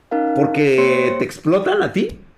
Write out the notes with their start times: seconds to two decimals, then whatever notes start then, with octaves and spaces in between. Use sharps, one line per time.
0.11 C#4 D#4 A#4 F5
0.78 A#3 G4 C5 C#5 C6 C#7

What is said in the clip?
¿Porque te explotan a ti?